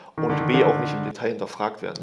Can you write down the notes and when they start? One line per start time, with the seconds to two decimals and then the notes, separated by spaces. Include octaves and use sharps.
0.18 D#3
0.30 D3
0.40 D#3
0.54 D3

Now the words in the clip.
und B auch nicht im Detail hinterfragt werden.